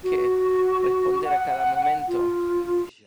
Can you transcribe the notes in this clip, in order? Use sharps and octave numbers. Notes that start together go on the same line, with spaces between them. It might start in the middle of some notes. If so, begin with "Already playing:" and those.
F#4
F#5
F4